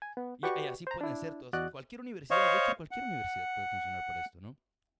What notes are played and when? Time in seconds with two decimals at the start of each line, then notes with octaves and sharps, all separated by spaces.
0.02 G#5
0.17 B3
0.43 F#4 G4 B4 D5 G5 C#6
0.87 C5 A#5
1.01 D4 E4
1.53 E2 F#4 D5 D#5 F#6
2.31 C5 C#5 D#5 F5 C#6
2.91 F#5